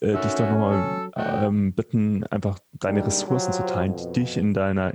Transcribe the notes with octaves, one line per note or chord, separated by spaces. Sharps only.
D#3 A3 C#4 F#4 E5
F#3 A4
A3 F#4 G5
G3 G#3 A#3 D4 D#4
F#3 F4 G4 C5
F2 B2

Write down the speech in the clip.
äh, dich doch nochmal ähm, bitten, einfach deine Ressourcen zu teilen, die dich in deiner